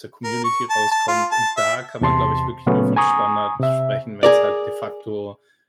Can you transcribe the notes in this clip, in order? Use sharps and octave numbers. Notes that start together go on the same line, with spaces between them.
A#4
C#6
A5
A5
F4
A5
E5
E2 C3 A5 C6
A#2 C#3 F#3 A3 B3 C#4
G#5 A#5 C#6 D#6
C3 E5
G#4 A#4 D5